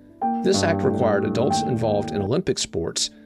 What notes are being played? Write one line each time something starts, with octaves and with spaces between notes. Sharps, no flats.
A#3 G5
G2
A2
A2
D#2 G5
D#2